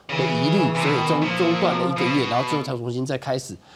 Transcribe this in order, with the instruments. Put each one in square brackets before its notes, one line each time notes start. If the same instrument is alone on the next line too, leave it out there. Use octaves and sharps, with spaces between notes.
[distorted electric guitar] C#3 [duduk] E3
[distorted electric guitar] C3
B2
[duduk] D#3
E3
[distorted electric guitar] A#2 [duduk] F3
[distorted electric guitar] B2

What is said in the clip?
的疑虑，所以有中中断了一个月，然后之后才重新再开始。